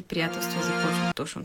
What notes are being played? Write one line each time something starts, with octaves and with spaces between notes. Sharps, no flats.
F3 A#3 F4 F6
D#6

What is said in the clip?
и приятелства започват точно